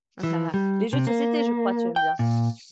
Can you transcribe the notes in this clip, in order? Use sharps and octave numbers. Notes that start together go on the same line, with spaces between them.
E3
G3
C3
A#3
G5
A#2